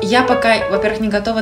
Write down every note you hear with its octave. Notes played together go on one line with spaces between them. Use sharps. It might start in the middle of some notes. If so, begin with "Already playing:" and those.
Already playing: A4
B4
C#5
C#5
A4